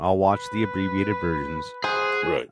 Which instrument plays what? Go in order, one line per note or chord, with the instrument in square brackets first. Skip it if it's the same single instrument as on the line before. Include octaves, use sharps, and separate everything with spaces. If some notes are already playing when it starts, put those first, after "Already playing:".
[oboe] B4
[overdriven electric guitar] G#4 [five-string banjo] C5 [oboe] F#5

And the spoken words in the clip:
I'll watch the abbreviated versions. Right.